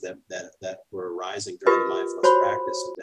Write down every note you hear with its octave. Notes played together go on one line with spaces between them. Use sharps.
F4 G4 A#4 B4 D#5
F#4 C5 C#5 B5